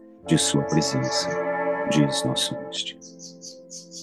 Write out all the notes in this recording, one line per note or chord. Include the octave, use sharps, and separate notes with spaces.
C#4 E4 A4 D5